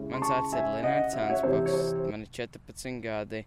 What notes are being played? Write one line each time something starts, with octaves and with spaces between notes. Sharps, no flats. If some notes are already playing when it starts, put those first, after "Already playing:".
Already playing: C#3 G#3 C#4 E4
C6
A5 C#6
E5 G#5
D#5 F#5
E5
F#5
C#5 E5
C3 E3 C4 C5
C#5
C5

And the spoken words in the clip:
Mans vārds ir Linārds Ansboks, man ir 14 gadi.